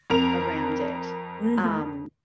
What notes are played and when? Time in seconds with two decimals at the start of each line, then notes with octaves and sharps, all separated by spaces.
0.10 F2 A#4 F7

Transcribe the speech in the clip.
around it, mm-hmm. um,